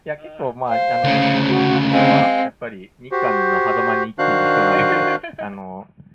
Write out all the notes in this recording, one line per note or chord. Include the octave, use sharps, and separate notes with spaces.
C5 F5
D2 C#3
F#4
G#3 C4 F5
F#4 G4 C5
D#3 D4 F#4 C5 F5 F#6